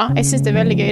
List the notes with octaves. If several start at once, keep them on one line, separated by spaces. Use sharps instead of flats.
C#3
A3
F3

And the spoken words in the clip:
det. Jeg syns det er veldig gøy.